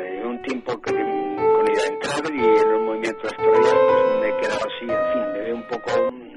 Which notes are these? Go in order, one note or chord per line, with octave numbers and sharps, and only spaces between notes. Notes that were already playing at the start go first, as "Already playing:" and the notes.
Already playing: F#4
G4
A4
A4
A4
B4
C5
B4
D#5
C5